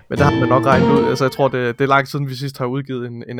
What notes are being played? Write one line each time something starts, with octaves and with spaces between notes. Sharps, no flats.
A#2 E4 A4 A5
A3 A#3 C4 G4 A#4 A#5
A4